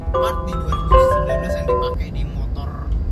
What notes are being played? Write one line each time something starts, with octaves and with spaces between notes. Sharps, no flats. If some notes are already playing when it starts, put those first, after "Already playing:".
F#4 C5 D6
E6
D6
F#4 C5 C6
D5
E5
D5
F#4 B4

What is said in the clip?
part di 2019 yang dipakai di motor